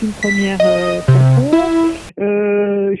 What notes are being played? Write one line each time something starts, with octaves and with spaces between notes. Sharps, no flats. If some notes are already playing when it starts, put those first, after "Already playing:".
B6
D#5
C3
E4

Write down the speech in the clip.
une première façon. Euh,